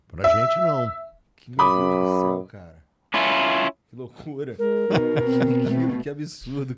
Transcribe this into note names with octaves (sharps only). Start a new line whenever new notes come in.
E5
F#2 B5 D6 D#6
C#4 E4 F4
G#3 A#4
B2 D#4
C4
B2 A3 C4